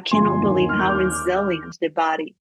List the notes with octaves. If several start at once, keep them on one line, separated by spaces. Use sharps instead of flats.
G1 G2 F3 G#5 C6
D#2 D#3
D#2 D#3 F6
G6
D6 F6